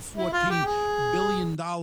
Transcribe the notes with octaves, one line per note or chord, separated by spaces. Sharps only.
E4
F4
G4
G#4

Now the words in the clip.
$14 billion